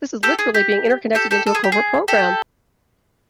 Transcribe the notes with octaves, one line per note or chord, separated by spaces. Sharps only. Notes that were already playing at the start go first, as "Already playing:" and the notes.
G4 A4
G#4
G4
G4 A4
G4 A4
A4
G#4
G4
G#4
G4 A4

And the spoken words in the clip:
This is literally being interconnected into a covert program.